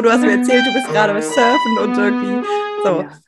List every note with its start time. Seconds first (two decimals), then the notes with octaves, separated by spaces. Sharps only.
0.11 B3
0.51 G5
0.89 D#3
1.35 B5
1.84 B3
2.45 G#4